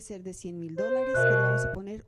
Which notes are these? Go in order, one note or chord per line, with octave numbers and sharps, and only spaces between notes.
C5
B2 A#4 E5 F#6